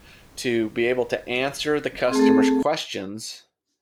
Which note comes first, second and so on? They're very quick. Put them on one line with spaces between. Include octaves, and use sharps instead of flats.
C4 G#4 A3 A4